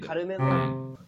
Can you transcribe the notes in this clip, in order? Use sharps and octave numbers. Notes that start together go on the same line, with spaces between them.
C3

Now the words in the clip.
軽めのはい。